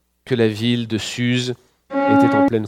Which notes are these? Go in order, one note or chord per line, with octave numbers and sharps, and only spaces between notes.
C#4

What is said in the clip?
que la ville de Suse était en pleine